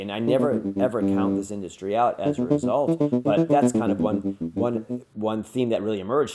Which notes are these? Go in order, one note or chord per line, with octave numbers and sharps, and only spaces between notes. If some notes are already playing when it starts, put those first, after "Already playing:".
D3
B2
A2
G2
G2
G2
D3
B2
D3
B2
E3
D3
B2
D3
E3
D3
B2
A2
G2
E2
G2
G2
E2
G2
A2
B2